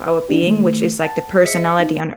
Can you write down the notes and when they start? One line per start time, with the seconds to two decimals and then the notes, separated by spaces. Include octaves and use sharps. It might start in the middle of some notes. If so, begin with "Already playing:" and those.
0.06 B4
0.29 D4 G4
0.43 D#3 A3
1.02 F#5 A5
1.43 G#4 D#5 E5 B6 C#7
1.80 D#4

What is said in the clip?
our being which is like the personality on